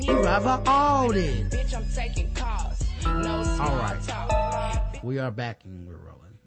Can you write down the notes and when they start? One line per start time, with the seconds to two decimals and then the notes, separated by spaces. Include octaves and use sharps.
0.08 F4 G4 G#4 C5 D5 D#5
3.05 E3 E4 E6 F6
4.29 D#5 E5 A5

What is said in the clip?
He rather all this. Bitch, I'm taking calls. No small All right. talk. We are back and we're rolling.